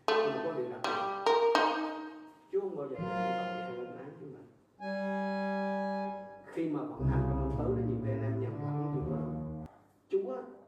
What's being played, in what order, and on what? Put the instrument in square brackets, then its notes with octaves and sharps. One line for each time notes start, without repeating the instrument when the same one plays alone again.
[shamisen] A3
G3
A#4
D#4
[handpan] F3 F#3 A#4 [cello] F4
[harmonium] G3 G#5
[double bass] C2 C#3
A#2
A2
D3
D#2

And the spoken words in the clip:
nhưng mà có điều đặc biệt, Chúa không bao giờ định tội hay lên án chúng mình. khi mà vận hành trong ơn tứ đó, nhiều khi anh em nhầm lẫn giữa chúa